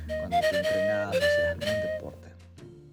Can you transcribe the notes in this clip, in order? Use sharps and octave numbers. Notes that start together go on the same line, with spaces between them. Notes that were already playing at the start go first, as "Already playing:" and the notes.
D#5
F5
D#5
D5
D#5
C5
D5
D5
D#5